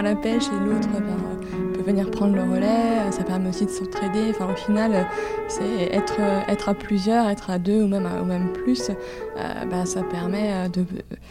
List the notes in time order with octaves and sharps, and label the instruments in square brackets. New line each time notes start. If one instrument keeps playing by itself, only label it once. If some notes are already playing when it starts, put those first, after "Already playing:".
Already playing: [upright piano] D4
C#4
G#3
F#3
F#3
F#3
A3
B3
C#4
A4
G#4
F#4
E4
F#4
G#4
A4
B4
A4
G#4
G#4
A4
A4
F#4
G#4
A4
G#4
A4
F#4
B4
A4
F#4
F#4
G#4
A3